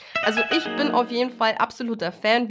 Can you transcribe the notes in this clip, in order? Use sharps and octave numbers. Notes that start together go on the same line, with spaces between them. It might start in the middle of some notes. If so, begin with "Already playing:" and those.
E5
D#5 F#5
E5 G#5
D#5 F#5
F#3 A#3 D#4 G#4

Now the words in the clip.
Also, ich bin auf jeden Fall absoluter Fan.